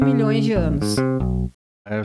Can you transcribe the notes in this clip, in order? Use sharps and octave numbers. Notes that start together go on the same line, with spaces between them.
C#3
A#1
G#2
C3
B1